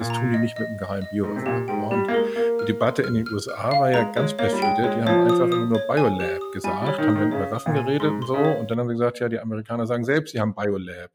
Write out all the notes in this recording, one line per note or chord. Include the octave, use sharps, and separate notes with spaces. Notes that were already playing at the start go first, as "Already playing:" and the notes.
Already playing: A#2
A#5
D#5
D#5
D#5
D#5
G#2 D#5
C3
A#2 G4
G#2 G5
G3 G4
A#3
G#3 A#4
A#3 A#4
F6
C6
F6
F6
F6
F5
G#3 A#5
G#3 C#5
A#3 C#5
G3
G#3 G5
G#3 C#5
F3 C#5
D#6
D#6
C#5
G#5
G4
D#6
G3 G#5
G3
C#5
D#3
D#6
D#3
C#3 C#5
D#6
A#2
G#5
G#2 C6
C6
C#3
C#5